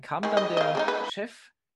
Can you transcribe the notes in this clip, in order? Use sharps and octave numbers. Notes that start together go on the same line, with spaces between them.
D#3 G#3
D#5
D#5 F5
G#3 D4 D#4
B4